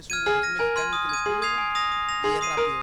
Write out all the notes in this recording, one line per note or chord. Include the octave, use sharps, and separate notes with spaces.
F6 G#6 D#7
G#4 F6
A#6 D#7
A#4 G#5
C6 F6 G#6 D#7
D#6
G#6 D#7
G#4 C6
D#6 G#6 C7 F7
G#5
D#6 A#6 F7
D#6
A#6 F7
G#4 C6
D#6 C7 D#7
A#4 D#6